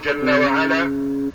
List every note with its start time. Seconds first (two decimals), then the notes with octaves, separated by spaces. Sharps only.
0.21 C3
0.46 C#3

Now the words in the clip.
جل وعلا